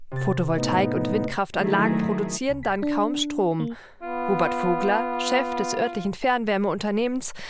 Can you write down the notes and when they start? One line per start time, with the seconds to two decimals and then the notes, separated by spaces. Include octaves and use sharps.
0.12 C3 A6
0.55 A2 B3 D#4
1.56 D2 D#3 F#3 A3 E4 G#4
2.49 C2
2.63 B6
2.82 D4
3.60 A#3
4.02 B3 F4